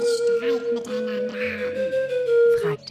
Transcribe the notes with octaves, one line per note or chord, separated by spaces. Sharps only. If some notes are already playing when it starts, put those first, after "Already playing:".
Already playing: A#4
B4
B4
C5
C5
B4
A#4
G#4